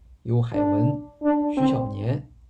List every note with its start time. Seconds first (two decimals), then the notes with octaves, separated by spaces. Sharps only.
0.54 D4
1.23 D4
1.57 C4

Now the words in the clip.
有海文、徐小年、